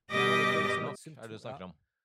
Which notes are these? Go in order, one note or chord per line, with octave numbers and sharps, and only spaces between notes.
B2 G3 G4 D#5 D6 A#6